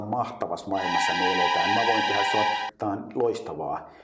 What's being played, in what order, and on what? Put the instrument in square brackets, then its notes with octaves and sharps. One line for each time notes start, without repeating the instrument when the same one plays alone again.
[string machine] G5 G#5 A#5 B5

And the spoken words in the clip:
mahtavassa maailmassa me eletään. Mä voin tehdä, se tämä on loistavaa.